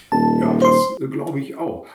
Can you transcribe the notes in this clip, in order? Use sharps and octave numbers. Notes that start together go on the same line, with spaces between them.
D#1 A5
C5 C6